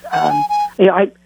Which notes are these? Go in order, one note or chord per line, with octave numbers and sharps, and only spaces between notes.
F#5
G#5
G#5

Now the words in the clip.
um, you know I